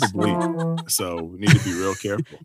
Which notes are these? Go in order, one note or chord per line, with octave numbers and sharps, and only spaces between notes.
F3 A3
E4
E3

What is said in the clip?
probably. So we need to be real careful.